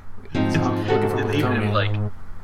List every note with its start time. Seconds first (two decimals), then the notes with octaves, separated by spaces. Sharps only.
0.35 G#2 F3 C4 D#4
0.88 F#4 A4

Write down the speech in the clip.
Hunt, looking for plutonium. Even, like,